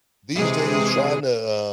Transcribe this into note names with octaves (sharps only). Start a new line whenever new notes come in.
C3 E3 G#3 G#4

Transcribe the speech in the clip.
these days trying to